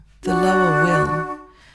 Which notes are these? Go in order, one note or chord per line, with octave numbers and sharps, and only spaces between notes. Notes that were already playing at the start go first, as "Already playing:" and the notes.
D4 F#4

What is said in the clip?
the lower will.